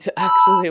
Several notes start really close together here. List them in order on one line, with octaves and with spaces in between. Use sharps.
A5 B5 E6